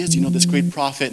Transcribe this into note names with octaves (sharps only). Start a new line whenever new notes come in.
E3
F3
F3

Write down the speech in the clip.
is, you know, this great prophet.